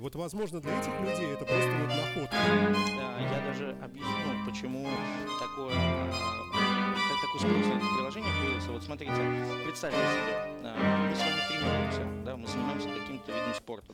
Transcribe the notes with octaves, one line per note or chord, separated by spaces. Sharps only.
G#2 D#3 G#3 C4
C5 D#5
B2 B3 D4 C5 D#5
D5 F5
G2 F3 G#3 B3 F5 G#5
G#5 C6
C3 D#3 G3
G#2 G3 C4 B5 D6
C3 D#3 G#3 D4 G#5 C6
C6 D#6
F2 C3 F3 B5 D6
C6 D#6
G#2 G3 B3 B5 D6
B5 D6
G2 F3 G#3 D4
C6 D#6
F2 D#3 G3 B3 D4 B5 D6
B2 B3 D4 G5 B5
B4 D5
D3 G3 D4 C5 D#5
G2 D#3 G3 C4
D5 F5
F2 C3 D#3 G#3
G2 D3 G#3 D4
D5 F5
D4 C5 D#5